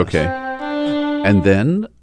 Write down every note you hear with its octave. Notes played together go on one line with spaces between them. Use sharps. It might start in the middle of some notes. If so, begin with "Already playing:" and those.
C4
D4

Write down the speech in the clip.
Okay. And then